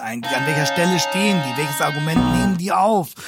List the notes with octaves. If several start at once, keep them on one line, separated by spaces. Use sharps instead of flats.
C#4 D#4 F5 A5
B1 C#3 B3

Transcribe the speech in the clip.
eigentlich, an welcher Stelle stehen die, welches Argument nehmen die auf,